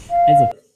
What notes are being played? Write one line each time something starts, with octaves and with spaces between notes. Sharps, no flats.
F5